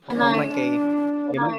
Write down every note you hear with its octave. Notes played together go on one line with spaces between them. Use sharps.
C#4
D4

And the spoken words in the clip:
Man kay gam-